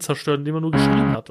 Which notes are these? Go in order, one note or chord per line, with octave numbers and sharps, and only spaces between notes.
C#2 C#3 G#3 C#4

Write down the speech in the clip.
zerstört, indem er nur geschrien hat.